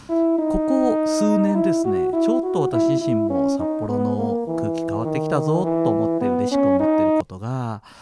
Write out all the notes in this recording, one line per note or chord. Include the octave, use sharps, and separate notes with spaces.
E4
D#4
E4
F#4
E4
F#4
E4
E4
C#4
D#4
B3
A#3
E3
D#3
E3
B3
C#4
D#4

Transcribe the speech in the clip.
ここ数年ですね、ちょっと私自身も札幌の空気変わってきたぞと思って嬉しく思っていることが、